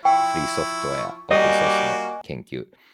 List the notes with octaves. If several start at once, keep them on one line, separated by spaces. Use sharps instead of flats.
F3 E4 G5 C#6
G3 A#3 F#4 D#5 G#5